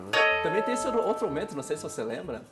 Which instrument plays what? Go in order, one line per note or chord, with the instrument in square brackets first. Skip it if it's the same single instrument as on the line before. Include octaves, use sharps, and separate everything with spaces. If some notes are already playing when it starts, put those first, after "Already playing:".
[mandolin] A4 C#5 D#5